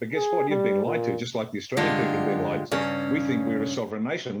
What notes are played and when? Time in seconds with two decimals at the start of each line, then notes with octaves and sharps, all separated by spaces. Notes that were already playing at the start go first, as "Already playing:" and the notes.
0.16 G#4
0.50 G3
0.86 A#2
1.77 G2 D3 G#3 F4 G4
2.72 G2 C#3 C#4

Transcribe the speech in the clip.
But guess what? You've been lied to, just like the Australian people have been lied to. We think we're a sovereign nation.